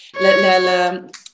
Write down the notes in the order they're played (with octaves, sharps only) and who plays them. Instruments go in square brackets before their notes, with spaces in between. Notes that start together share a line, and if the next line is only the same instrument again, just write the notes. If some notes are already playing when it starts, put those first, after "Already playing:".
[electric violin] C#5